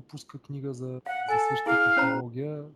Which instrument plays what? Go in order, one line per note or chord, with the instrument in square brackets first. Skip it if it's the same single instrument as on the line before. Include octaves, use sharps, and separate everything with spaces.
[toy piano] F5 [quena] F#5
[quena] A4 [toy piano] G#5
[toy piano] E4 G#4 [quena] F5
[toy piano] C#4 C5 A#5